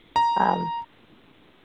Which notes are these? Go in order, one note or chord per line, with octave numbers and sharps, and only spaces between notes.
A#5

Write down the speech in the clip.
Um,